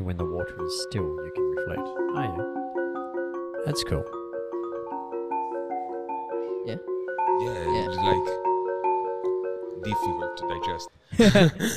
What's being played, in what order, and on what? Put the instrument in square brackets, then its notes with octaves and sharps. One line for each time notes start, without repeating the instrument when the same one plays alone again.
[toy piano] F#4 C#6
C5
F#4 C#6
C5
F#4 C6
C5
F#4
C5
C#4 C6
F4 C5
C6
C#4 C#6
F4 C5
C#4
F4 C5
C#4 D#6
F4 C5
F4 C#6
A#4 C#5
F4 C#6
A#4 C#5
C#6
F4 D#6
A#4 C#5
F4 C#6
D#6
A#4 C#5 C#6
A5
C#4 A#5
F4 A#4 C#5
C#4 A5
F4 A#4 C#5
C#4 F#5
F4 A#4 C#5
C#4 A5
F4 A#4 C#5
F#4
C5
F#4
C5
A5
F#4 A#5
C5
F#4 A#5
C5
A5
F#4 A#5
A#4 C#5
F#4 A#5
A#4 C#5
F#4 A5
A#4 C#5
F#4
A#4 C#5
F4
A4 C5
A#5
F4 A5
A4 C5
F4 A#5
C6
A4 C5 A#5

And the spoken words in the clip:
when the water is still you can reflect. Oh yeah, that's cool. Yeah? Yeah, Yeah. it's like difficult to digest.